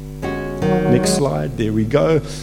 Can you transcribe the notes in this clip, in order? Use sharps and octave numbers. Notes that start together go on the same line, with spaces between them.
G#3 C#4 F#4
D#3 F#3
G#3